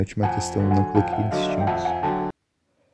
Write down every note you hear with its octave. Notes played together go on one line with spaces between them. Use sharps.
F2 F#5 G#5
D3 F#3
F#5 G#5
F2 F5 G5
E5 F#5
D3 F#3 D#5 F5
D5 E5
G5
F2 E5 F#5
F#5 G#5
D3 F#3 G5 A5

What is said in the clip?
última questão eu não coloquei distintos.